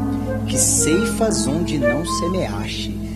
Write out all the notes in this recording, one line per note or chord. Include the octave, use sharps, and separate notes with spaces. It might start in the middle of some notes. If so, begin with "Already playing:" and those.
C5
C5
A#4
D5
C6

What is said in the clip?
que ceifas onde não semeaste